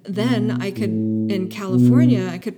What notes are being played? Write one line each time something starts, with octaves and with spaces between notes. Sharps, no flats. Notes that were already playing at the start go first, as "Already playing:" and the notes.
B2
A2
B2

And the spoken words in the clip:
then I could, in California, I could